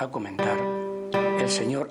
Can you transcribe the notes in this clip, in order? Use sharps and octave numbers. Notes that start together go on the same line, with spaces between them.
G3
G3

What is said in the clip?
comentar, el señor